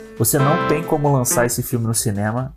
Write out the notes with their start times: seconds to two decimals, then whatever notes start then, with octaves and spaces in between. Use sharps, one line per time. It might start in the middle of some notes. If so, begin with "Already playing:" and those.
Already playing: A3
0.39 C3 G3 A3 C4 E4
1.31 F3